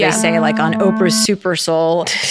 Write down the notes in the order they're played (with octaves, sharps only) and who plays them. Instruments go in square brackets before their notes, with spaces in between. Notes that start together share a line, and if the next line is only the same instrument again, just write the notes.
[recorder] A3
A3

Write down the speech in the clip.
Yeah. they say, like on Oprah's Super Soul,